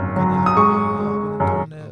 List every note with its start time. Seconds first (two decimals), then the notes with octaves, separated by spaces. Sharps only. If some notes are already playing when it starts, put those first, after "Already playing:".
Already playing: G#1 F#2
0.16 F#3
0.46 D#6
0.57 G#3 C#6
0.99 G#3
1.40 F#2